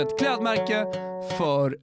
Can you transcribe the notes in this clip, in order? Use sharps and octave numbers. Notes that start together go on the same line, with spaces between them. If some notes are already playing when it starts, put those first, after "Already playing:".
Already playing: A3
F#3
F#3
F#3
F#3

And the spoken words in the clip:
ett klädmärke för